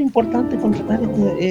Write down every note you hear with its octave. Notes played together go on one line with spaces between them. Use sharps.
C3 E4
C2 D4
F3 E4
G#4
C3
D2 C5
D3 C5
F3 B4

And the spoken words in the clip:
importante contratar este,